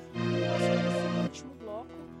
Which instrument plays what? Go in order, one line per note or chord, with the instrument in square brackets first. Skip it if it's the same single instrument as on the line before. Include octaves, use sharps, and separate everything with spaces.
[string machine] A#2 F3 C5 D#5
D5 F5
A#2 F3 C5 D#5